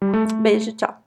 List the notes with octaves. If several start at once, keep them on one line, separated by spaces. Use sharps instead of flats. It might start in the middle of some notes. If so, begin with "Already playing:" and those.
G3
A3
A3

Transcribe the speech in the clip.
Beijo, tchau.